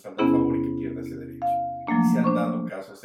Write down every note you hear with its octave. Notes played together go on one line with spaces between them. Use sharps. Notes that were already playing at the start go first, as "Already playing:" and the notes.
E2 C3 B3 C#4 E4 G#4
F5
F3 F#3 A3 A#3 D4
D4 C5 C#6